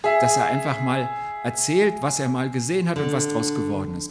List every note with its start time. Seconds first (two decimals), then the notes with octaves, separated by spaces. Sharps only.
0.04 G#4 E5
2.96 D3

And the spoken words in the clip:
dass er einfach mal erzählt, was er mal gesehen hat und was daraus geworden ist.